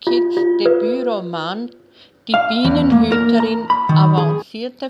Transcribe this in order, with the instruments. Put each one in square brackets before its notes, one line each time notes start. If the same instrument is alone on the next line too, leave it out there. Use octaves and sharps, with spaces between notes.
[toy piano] F4
F4
B4
[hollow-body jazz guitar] F5
E2
A#3
A#4
A#5
B5
D#3
G#4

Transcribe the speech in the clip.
Kids Debütroman Die Bienenhüterin avancierte